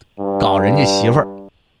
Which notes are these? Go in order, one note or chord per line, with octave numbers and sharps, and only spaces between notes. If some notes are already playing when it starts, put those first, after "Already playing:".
G2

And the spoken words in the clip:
搞人家媳妇儿，